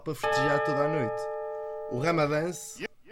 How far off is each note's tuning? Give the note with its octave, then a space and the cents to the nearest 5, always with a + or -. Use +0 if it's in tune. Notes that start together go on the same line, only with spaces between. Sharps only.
A4 +0 D5 +45 G#5 +0